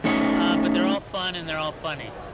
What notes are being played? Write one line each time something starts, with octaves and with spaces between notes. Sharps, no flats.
A3 C#4 D#4 C#5